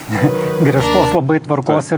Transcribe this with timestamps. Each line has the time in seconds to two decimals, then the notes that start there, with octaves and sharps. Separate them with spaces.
0.13 D#3 F#3 B4
0.77 D#2 D4 A#4 A5